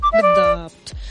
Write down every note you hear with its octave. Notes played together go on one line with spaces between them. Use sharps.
D6
E5
D5